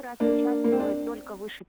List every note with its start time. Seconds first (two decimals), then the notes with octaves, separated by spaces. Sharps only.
0.20 A#3 D4
0.64 A#3
0.72 C4
0.80 D4